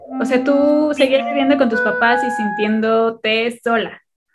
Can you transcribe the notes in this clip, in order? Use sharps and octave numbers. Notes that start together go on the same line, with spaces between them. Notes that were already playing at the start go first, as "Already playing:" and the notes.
C4
A#3
B4
G#5